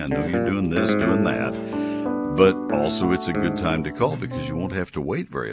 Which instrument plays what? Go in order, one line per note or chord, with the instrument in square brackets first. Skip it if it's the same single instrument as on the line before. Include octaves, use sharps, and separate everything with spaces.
[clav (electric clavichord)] D3 [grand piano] G3
[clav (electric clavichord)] A#2
[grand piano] F4
[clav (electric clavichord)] A2 [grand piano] C4
[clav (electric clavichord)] G#2
A2
[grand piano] A4
G3
D4
B3
F#4
[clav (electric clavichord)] A2 [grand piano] A3
[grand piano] F#4
[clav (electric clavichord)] G#2 [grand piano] D4
[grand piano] B4
B2
C4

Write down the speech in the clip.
I know you're doing this, doing that. But also, it's a good time to call because you won't have to wait very